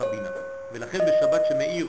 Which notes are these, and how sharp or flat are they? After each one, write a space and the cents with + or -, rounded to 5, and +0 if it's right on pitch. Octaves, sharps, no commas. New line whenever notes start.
C#5 -35
D#5 -15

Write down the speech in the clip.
הבינה. ולכן בשבת שמאיר